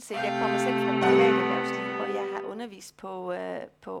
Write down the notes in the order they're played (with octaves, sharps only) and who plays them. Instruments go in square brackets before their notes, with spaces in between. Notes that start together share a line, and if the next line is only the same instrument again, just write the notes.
[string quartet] C3 A3 [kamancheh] F5 G5
[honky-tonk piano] G3 F#5 [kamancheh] B3